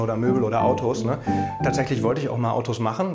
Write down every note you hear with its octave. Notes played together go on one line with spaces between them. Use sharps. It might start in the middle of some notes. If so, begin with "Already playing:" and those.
A2 G3 A#3 G5
G2 F3 A3 A5
A#2 A3
G2 D3 G3 A#3 G5
G5
A5
D2 C#3 F3 A3 G5
C#3 E3 A3